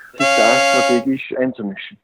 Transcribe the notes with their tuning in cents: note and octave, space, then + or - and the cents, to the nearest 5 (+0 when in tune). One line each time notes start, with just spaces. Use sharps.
C#4 -5 F5 -10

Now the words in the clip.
sich da strategisch einzumischen.